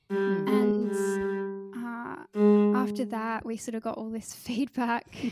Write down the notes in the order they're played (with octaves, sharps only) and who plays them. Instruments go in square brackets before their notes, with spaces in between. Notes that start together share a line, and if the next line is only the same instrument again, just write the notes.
[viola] G3
G#3
G3
G#3